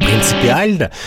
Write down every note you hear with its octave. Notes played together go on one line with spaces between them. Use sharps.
G3 C#4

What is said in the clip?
принципиально,